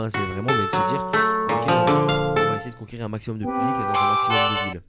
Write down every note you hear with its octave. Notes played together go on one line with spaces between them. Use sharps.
F#4
A4
F#3
A3
A#2
F3
D3
F5
A4
B3 C4 G4 B4 G5
G#5 C6 D6 E6
A4 D5 F#5 C6 F#6